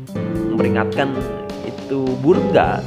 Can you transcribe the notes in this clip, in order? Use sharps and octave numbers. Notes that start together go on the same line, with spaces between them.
F2 A2 D3 F3
G2 A4 A#4 F#5
C#4 F4 G4 A#4
G4 G#4 D5 E5
F3 G3 C#4 G#4 B4 E5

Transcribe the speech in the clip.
memperingatkan itu buruk nggak?